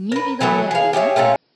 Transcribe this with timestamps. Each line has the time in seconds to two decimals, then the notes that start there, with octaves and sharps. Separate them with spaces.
0.12 A#4 B4
0.41 E3 F#3 A3 B3
0.71 G#4 F5
0.93 G4 G#4 C#5 E5
1.16 A#2 A3 C#4 F4